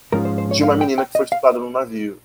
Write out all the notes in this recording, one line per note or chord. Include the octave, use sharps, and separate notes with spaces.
G#2 F3 G#3 C#4 F4 A#4
C5
C5
C#5
F5
G5
G5
D#5
F5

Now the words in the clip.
de uma menina que foi estuprada no navio.